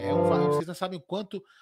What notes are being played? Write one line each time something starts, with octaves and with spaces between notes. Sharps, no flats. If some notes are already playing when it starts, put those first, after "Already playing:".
Already playing: G2
F3
D3